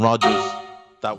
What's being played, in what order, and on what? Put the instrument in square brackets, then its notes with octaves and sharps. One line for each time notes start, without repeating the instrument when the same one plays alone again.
[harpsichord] F#4 D5 F5 A#5 C#6 D#6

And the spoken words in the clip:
Rodgers. That